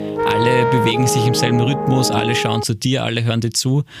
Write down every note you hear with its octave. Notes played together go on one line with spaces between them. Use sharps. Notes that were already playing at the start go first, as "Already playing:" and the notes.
Already playing: G#2 D#3 G#3
A#4
D#2 D#3 G#3 G#4
G#4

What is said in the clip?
alle bewegen sich im selben Rhythmus, alle schauen zu dir, alle hören dir zu.